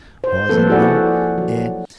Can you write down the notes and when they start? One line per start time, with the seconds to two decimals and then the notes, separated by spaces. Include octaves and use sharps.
0.24 C5
0.49 F3 G3 A#3 C4 A4 B4
0.69 E4 F#4 G#4 A4 D5 F#5
1.38 F#3